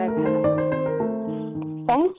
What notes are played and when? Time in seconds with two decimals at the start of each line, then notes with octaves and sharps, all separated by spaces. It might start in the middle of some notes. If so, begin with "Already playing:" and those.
Already playing: A3
0.08 A#4
0.17 D#3
0.26 C5
0.44 D#3 D5
0.58 C5
0.72 C4 C5
0.86 A#4
1.00 A3
1.27 D#3
1.55 D#3